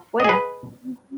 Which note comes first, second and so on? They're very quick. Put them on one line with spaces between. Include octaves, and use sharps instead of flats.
D#5 G#4 B4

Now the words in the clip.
fuera,